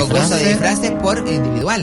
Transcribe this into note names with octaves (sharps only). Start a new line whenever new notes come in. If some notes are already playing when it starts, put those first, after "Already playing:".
Already playing: G#2 D#4
G#3
G#2
G#2
C#4
G#3
D#3
D#2
B3
D#4
B3